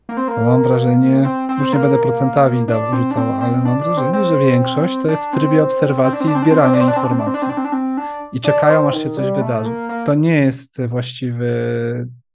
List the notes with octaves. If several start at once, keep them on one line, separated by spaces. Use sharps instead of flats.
A#3
C4
A#3
C4
C4
A#3
D4
C4
D4
C4
C4
D4
D4
C4
C4
D4
C4
C4
D4
C4
D4
C4
D4
C4
D4
C4
D4
C4
D4
C4
D4
C4
D4
C4
D4
C4
D4
C4
D4
C4
D4
D4
D4
C4
D#3
G3
A3
A#3
A#3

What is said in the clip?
to mam wrażenie, już nie będę procentami rzucał, ale mam wrażenie, że większość to jest w trybie obserwacji i zbierania informacji. I czekają, aż się coś wydarzy. To nie jest właściwy